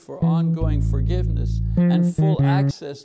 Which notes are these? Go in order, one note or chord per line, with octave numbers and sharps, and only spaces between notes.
E3
A1
F3
D#3
C#3